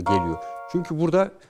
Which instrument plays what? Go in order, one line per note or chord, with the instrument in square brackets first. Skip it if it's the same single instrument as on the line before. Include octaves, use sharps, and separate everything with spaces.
[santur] A#4 C#5 F5